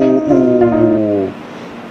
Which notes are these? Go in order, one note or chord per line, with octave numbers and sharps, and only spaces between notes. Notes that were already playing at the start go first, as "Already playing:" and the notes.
Already playing: D#4
F4
F4
D#4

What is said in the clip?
o...